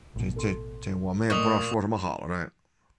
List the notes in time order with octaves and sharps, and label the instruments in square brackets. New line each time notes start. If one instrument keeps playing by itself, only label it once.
[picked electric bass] A1 B2
[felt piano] A4 C6
[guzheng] A#2 [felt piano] A3 D#5 [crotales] C#6 D#6 F7